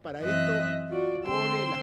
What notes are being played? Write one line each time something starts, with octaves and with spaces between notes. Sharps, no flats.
F#2 E3 C4 D#5 E5 F#6
F4 F#4 D5
D3 C4 G5 C6 E6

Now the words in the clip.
para esto pone las